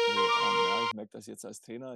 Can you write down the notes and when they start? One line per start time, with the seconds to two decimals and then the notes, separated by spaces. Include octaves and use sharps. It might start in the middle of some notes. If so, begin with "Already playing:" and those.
Already playing: A#4
0.16 C6
0.29 D6
0.39 C6